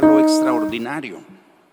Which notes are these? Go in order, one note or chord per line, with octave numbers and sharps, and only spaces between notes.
D#4